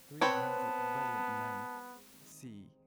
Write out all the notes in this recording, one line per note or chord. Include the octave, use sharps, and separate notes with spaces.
B3 C4 B4 C#5 A5